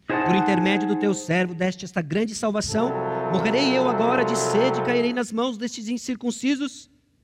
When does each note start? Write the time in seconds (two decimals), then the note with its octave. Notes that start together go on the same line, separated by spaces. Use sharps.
0.10 D#4 G#4 C5 D5 F#5 A5
2.70 C2 C3 F3 F#3 A4